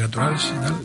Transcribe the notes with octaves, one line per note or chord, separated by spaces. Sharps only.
C3 F#3 A3
F4
C#4 E4
A#3